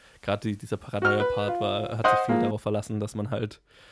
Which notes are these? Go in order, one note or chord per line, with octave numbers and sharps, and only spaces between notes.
F#4 F6
B4
F4
C5 D#5 F#5 C6 D#6 F#6
F3 G#3 A#3